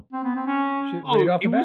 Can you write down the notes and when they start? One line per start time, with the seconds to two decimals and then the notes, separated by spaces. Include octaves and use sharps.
0.13 C4
0.24 B3
0.36 C4
0.47 C#4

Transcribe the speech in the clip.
So, You should Oh, right off the it bat.